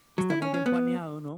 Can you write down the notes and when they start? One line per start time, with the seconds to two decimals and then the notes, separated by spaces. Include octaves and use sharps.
0.18 F#3
0.30 E4
0.42 C#4
0.54 C#4
0.66 B3